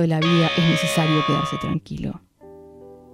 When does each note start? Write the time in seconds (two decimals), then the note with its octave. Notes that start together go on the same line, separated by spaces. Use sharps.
0.22 C#5 D#5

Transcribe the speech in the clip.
de la vida es necesario quedarse tranquilo.